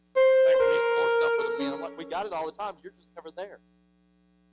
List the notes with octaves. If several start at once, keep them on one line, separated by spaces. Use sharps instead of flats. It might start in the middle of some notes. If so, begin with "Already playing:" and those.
C5
C5
A#4
A4
A#4
C#4